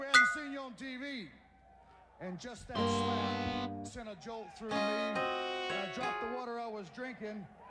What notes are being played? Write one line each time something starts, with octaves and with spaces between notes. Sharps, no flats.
D#6 F#6 B6 C7
G2 A#3 B3 C6
C#4 F4 D#5
C4 F#4 D#5
C#5 E5
F4 G#4